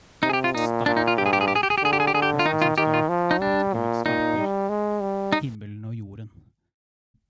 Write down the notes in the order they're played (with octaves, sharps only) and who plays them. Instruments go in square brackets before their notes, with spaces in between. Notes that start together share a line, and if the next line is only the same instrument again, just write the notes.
[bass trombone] C3 [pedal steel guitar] D#4
[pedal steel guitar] G#4
G4
F4
[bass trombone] A#2 [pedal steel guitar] D#4
[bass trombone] A#2 [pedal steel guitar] D4
[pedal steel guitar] D#4
F4
[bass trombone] G2 [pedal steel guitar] G4
[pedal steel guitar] G#4
G4
G#4
G4
G#4
G4
G#4
G4
[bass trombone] D3 [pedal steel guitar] G#4
[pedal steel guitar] G4
G#4
G4
[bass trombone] D3 [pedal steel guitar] G#4
[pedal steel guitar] G4
F4
[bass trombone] D#3 [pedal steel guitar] D#4
[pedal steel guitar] F4
[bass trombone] D#3 [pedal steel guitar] G4
[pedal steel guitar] F4
[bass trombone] F3
[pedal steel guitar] D#4
[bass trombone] G3 [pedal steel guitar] D4
[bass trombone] A#2
[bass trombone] A#2 [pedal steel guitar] D#4
[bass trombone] G3
G#3
G3
[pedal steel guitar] D#4